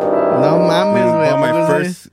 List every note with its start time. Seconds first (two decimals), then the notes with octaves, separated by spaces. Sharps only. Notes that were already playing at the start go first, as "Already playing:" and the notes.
Already playing: G#1 G2 D#3
0.10 E4
0.39 D#4